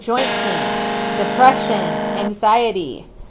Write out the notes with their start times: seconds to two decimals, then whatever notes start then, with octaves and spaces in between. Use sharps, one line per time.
0.18 G#3 A#3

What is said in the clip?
joint pain, depression, anxiety,